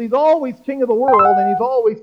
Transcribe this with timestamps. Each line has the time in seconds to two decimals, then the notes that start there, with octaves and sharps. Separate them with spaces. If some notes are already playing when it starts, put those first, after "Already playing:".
1.08 G5
1.14 C6
1.19 E6
1.25 F#5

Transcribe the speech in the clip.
He's always King of the world and He's always